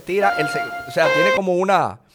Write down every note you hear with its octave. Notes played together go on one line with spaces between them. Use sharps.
F5
C5